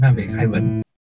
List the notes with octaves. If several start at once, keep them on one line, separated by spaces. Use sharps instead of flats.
F#2
A2
A2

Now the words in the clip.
và về khai vấn.